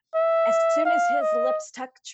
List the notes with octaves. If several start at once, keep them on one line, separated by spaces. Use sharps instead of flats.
E5
F5
D#5